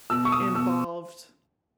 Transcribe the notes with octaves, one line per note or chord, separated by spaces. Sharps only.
B2 E6
C#6
D#6
B2 E6